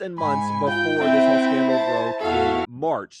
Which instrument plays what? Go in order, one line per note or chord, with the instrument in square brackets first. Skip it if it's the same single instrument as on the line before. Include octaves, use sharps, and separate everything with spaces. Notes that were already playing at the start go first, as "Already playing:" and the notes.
[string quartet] G#2 [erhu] G#5 [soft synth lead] B5
[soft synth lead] F4 [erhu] G5 [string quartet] G6
[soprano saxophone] C4 [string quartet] E4 [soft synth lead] E5
[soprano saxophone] C5 [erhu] A5
[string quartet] E2 E4 F#4 [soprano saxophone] A4 [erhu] F5